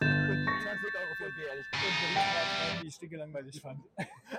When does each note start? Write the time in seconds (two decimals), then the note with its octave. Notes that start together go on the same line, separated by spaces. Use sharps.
0.01 G1 G6 A6 E7
0.47 C#6 A#6
1.74 C#3 D#4
2.16 E2 G3 G5